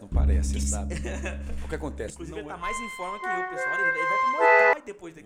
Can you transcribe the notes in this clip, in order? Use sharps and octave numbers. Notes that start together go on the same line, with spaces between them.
C#2 D3
C6
F#4
C5
C6
G#4 B4 E5 A5